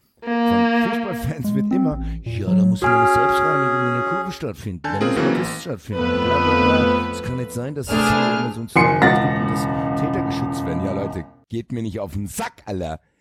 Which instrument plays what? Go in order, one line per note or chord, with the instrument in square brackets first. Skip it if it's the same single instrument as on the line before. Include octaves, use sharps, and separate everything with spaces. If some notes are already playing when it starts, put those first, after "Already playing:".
[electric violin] A#3
[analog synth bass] G#3
C4
A1
A#2
F#3
[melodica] C#4 G#4 [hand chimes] F#4 G#5 F6
[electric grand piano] D3 G#5 A5 G6
G#3 C4 C#4 F4 G#4 A#4
B2 E3 F#3 A#3 C4 C#4
A1
[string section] F2 A3 B3 B4
C3 A3 D4 G#4 B4 F6
[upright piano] F#1 G#5 C6 C#7
E1 C#2 F#5 A6 A#6